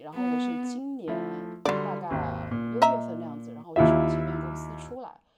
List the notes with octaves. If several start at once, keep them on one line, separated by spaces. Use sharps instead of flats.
B3
F3 A3 E4
D3 F#3 G3 D5 C6
G#1 D#2
A#2
D#5 E5 A#5
D#2 E4 F4 E5